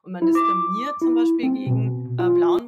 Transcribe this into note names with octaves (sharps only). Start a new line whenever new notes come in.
E4
D6
E4
C4
B2
F4